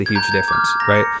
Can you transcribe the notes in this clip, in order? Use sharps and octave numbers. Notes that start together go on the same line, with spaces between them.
G#6
A#5 G6
G#6
D6 F6 G#6
G#6
A#5 A#6
C#7